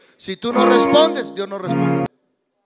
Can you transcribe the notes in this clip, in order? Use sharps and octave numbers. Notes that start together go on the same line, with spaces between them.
G#3 C#4 F4 A#4 C#5
C#3 F3 A#3 F4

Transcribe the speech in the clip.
Si tú no respondes, Dios no responde.